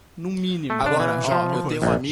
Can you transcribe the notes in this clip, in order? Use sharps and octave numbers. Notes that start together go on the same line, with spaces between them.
A3
D4
E3
F3
A#1